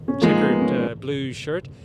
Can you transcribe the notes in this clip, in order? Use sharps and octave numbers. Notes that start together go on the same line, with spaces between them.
C#4
F3 G#3 A#3 D#4
B3
C#4